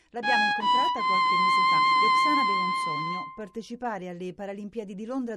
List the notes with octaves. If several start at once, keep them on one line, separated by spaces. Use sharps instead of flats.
G#5
B5
C6